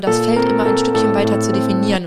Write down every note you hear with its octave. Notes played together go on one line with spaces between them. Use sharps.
A#2 A4
C4 A#4
C4 A4
A2 A4
A2
C4